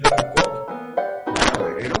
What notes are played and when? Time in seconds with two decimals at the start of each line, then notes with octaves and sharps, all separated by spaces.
0.11 D5 F5 F#5
0.39 A4 C#5 A#5
0.68 E3 A#3 B3
0.97 G4 D5 F5 F#5
1.26 B3 D#4 F#4 G4 B5
1.60 C4 G#4 B4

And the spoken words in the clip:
los buscones. Claro, era